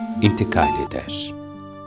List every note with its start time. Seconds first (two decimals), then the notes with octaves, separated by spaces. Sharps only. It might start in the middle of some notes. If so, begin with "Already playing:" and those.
Already playing: A3 A#3 F5
0.19 F4
0.25 D#4 F#4
0.43 A4
0.62 F#4 A5
0.71 F4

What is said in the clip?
intikal eder.